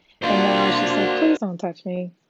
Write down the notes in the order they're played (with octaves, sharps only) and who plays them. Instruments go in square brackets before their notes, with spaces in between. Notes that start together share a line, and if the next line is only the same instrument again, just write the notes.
[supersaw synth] A#3 F#4 [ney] D4 [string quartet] F4 [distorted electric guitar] C5 D5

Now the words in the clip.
and now it's just like, please don't touch me.